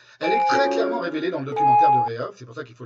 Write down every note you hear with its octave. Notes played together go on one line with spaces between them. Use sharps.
C5 G#5 D7
C#4 F4 F#4 A4 C#5
F6
A4 G#5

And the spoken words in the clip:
Elle est très clairement révélée dans le documentaire de Réa, c'est pour ça qu'il faut